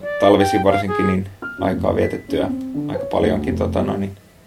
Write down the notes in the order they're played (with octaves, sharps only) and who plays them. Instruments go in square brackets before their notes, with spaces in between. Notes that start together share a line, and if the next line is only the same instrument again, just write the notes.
[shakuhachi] D5
G5
F5
G#4
[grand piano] F6
F#2
F1
B6
C#4
C4
D3
C#5
D2
F1
G3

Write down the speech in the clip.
talvisin varsinkin niin aikaa vietettyä aika paljonkin tota, no, niin